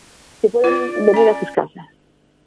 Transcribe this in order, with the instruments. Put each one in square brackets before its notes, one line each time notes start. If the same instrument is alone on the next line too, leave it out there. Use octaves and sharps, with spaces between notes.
[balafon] F4 B4 [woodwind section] D5
[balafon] C#4 G#5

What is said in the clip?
que puedan venir a sus casas.